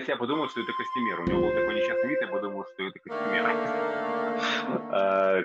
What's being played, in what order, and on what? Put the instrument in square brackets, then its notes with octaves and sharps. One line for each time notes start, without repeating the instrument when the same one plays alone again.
[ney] C6
[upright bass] F4 [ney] C5
[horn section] D3 D#3 A3 A#3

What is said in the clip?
себя подумал, что это костюмер. У него был такой несчастный вид, я подумал, что это костюмер. А,